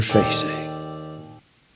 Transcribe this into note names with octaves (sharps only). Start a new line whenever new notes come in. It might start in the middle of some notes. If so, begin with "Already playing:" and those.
D#2 G4 A4 D5 G5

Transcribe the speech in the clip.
facing.